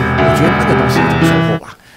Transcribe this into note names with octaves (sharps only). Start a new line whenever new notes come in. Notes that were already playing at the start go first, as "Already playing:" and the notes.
Already playing: E1 C3
D2 E5
E1
C3
E2
E3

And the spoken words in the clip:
我觉得那个都是一种收获吧，